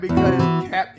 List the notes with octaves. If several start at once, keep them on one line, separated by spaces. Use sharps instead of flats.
E2
F#4
C3
E3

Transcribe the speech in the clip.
because Cap